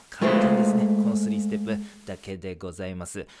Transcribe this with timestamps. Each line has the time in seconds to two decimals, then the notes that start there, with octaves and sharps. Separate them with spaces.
0.21 G#3 A3 F4 B4 C5